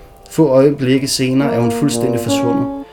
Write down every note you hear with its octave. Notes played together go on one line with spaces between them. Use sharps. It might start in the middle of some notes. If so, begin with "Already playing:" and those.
A#3
A#2
C#4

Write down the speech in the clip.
Få øjeblikke senere er hun fuldstændig forsvundet